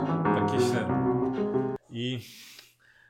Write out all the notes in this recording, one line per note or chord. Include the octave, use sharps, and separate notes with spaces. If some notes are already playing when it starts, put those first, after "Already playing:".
Already playing: G#1 C#4
E3
G#2
G#2
B2
F#3
C2
B2
C3
G#3
C3